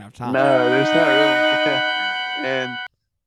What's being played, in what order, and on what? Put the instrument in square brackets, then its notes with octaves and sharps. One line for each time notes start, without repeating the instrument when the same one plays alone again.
[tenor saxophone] D#4 [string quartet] F#5 B5 G6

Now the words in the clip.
to have time. No, there's not really. Yeah, and